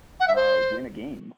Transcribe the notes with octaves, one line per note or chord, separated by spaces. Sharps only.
F#5
E5
C5